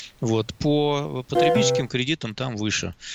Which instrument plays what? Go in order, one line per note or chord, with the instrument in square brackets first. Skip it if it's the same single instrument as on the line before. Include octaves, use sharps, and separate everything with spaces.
[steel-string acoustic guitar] F4 [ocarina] B4
[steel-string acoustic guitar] C3